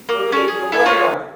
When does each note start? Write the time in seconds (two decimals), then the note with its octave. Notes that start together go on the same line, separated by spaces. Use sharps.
0.09 A#3
0.32 C#4 A4 D5
0.48 G#4
0.72 E4 A4 E5 G#5
0.86 F4 C5 C#5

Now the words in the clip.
ලෝකේ ලොකු අය